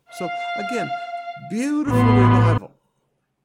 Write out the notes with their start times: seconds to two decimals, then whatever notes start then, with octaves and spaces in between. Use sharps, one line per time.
0.12 F5
1.87 A1 B3 C6